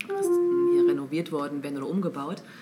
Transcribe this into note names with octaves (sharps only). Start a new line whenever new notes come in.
G4
F4